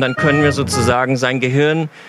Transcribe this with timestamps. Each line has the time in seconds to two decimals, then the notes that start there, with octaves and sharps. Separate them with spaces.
0.04 F6
0.17 A#1 F2 D#3 D#5
0.39 F#1 F2
0.73 F#2 G#4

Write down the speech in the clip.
dann können wir sozusagen sein Gehirn